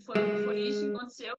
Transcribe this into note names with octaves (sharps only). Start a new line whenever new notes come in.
G#3